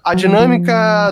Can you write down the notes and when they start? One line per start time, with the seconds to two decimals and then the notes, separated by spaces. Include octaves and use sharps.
0.14 F#3
0.27 F3
0.40 F3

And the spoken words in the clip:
a dinâmica